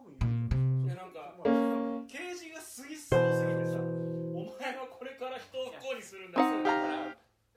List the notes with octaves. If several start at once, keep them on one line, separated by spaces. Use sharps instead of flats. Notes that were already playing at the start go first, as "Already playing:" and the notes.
A#2
C3
A#3 C#4
B2 E3 C5
C4 D#4 F#5
G4 F5 A#5